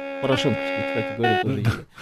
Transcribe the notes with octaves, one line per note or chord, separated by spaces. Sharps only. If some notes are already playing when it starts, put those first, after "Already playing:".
Already playing: C#4
D4
C#4
F#4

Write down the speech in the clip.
Порошенковский, кстати говоря, тоже ели.